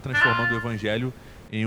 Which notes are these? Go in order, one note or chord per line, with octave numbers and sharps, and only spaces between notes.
D4
F4